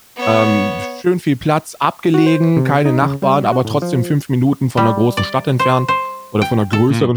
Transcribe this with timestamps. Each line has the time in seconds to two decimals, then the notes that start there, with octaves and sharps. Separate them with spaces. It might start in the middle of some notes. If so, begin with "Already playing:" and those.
0.16 B3 C#5
2.14 F#4
2.26 C5
2.57 C3
2.85 D#4
3.02 C#3
3.22 G3
3.52 F#4
3.65 A2
3.82 F3
4.77 G3
5.17 D5
5.59 C5
5.88 C5
6.42 G5
6.73 A4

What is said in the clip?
ähm, schön viel Platz, abgelegen, keine Nachbarn, aber trotzdem fünf Minuten von einer großen Stadt entfernt oder von einer größeren hm.